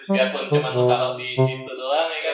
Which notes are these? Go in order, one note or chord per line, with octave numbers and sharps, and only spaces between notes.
G3
D3
B2
C3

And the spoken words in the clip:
Biarpun cuma lo taruh di situ doang ya kan.